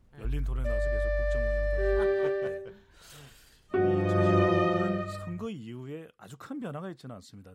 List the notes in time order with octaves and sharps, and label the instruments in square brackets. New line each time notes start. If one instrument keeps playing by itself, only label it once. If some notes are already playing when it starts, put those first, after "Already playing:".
[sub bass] G1
[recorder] D5
[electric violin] G4
[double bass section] G2 [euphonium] F3 [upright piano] F#4 [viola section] D#5